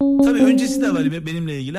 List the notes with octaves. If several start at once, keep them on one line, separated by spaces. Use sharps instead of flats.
C#4
C#4
C4